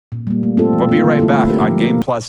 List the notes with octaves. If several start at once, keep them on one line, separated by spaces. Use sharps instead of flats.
A#2
G3 A#3
A3
C4 F4 A4
E3
A#3 F4
D3
A3 C4 E4 A4
A3
D4 G4 A#4
F3
A#3 F4 A#4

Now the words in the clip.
We'll be right back on Game Plus